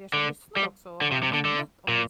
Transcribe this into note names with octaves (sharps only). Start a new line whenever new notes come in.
D3
G3
D3
C3
C3
D3
D3
A#2